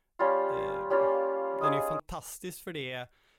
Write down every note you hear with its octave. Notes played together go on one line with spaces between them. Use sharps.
G3 C#4 F4
G3 A#3 C#4 F4
D#4 G#4 D#5